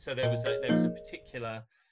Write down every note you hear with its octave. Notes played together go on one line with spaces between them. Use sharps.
A#2 A#4 D#5
G#4 C#5
F3 A#3 D#4 A#4 D#5